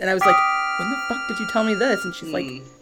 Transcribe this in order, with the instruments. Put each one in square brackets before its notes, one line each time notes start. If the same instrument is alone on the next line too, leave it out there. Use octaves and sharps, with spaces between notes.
[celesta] G5 D#6 [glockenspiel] D6 B6 D7 [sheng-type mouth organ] F6